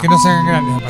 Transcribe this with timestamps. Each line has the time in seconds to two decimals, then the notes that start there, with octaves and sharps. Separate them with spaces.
0.08 B3 B5
0.30 C#3
0.52 B3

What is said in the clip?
que no se hagan grandes. aparte.